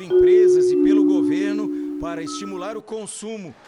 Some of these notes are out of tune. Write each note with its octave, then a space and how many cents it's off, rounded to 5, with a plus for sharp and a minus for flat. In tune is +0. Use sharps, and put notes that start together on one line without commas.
F#4 -30
D4 +5
E6 -35